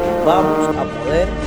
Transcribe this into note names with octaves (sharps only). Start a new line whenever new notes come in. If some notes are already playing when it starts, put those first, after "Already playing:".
Already playing: F3
D#3